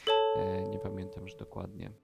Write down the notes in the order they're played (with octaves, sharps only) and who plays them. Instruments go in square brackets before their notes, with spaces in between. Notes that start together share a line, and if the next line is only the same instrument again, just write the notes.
[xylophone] A4 C#5 A5